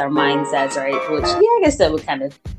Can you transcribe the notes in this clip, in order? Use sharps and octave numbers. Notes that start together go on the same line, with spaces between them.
C#4 G#4 A#4 A#5 C#6
A#5 E6
C5 E5 C#6 D6
F4 D#5 A5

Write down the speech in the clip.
our mindsets, right? Which yeah, I guess that would kind of